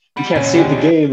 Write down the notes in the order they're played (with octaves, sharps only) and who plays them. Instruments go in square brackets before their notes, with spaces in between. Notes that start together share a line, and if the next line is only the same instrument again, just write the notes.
[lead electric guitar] G4 B5 [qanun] F#5
[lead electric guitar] A#2 C#3 [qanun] C#4
[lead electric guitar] D#2 D3 [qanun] G#3 D4 G4
[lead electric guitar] F4 G#4